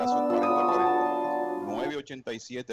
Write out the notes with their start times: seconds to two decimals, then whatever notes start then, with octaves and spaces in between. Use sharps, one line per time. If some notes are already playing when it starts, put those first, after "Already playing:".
Already playing: B3 E6
0.12 D4
0.30 F4 E6
0.43 D#6
0.49 F#3
0.56 C#6
0.68 B3 A5
0.87 D4 A5
1.06 F4 C6
1.24 F#3
1.43 D4
1.62 F4